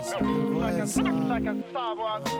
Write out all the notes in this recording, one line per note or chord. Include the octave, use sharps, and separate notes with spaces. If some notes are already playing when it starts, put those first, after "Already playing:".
C#2 G#3 C4
C#3
C#2
C#3
C#2 G#3 C4
C#3
C#2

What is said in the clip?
Ouais, c'est Chacun savoir.